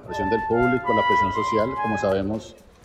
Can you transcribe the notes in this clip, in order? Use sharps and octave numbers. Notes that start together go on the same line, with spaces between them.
A5
F5
B5
C6
G#5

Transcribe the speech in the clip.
presión del público, la presión social. Como sabemos,